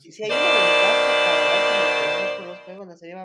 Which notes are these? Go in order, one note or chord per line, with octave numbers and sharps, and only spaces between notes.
B2 D#3 C5 D5